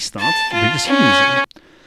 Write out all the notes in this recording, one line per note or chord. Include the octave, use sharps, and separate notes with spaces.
A5
F4
C#4